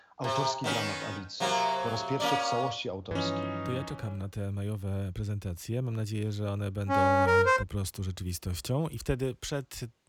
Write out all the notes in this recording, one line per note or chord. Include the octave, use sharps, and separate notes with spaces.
C3
D#3 B3 C#4
C3 F#3 A#3
A#3 C#4 D5
G2 E3 F3 C#4 D#4
C#4
A#4
C5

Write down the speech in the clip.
autorski dramat Alicji. Po raz pierwszy w całości autorski. To ja czekam na te majowe prezentacje. Mam nadzieję, że one będą e, po prostu rzeczywistością i wtedy przed